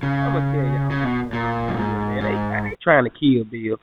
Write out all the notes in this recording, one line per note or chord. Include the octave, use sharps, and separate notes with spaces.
C#3
C#3
B2
A#2
F#2
G#2
G#2